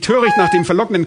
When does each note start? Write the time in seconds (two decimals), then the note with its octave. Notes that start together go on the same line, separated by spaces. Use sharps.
0.09 B5
0.18 D6
0.26 G#5